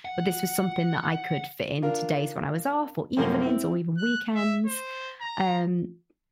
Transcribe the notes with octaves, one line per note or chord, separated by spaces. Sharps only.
F#5
D4 F4 A#4
F#2 A2 C3 F3 A#3 C#4
C4 E4
F#6
E5
C5
A#5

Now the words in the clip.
But this was something that I could fit into days when I was off or evenings or even weekends. Um,